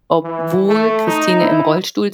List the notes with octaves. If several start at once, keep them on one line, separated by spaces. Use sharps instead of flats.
E3
A3
D#4
E4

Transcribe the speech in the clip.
obwohl Christine im Rollstuhl